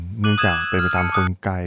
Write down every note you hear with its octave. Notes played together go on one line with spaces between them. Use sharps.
D6 F#6 D#7 F#7
D#6 E6 F#6 G#6 E7
D6
F6
A5 C#7
D6 D#6 F#6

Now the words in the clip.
เนื่องจากเป็นไปตามกลไก